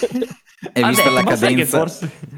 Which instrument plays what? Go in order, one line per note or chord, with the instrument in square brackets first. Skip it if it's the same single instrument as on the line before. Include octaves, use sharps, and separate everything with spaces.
[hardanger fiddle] C#6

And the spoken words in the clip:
E ha vista detto, la "Ma sai che cadenza, forse-